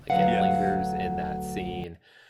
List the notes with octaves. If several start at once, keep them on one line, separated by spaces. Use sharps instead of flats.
D2 D#3 F#3 B4 F5 F#5